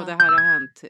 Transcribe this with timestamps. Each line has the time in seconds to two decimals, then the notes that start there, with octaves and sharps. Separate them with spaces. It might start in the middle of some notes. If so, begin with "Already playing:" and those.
0.20 G6
0.29 E6
0.38 G#6